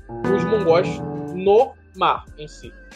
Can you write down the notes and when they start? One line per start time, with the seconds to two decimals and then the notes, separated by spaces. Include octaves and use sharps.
0.09 A#2
0.24 E2 B3
0.40 E2
0.54 E2
0.69 D3
0.84 E2
1.00 D3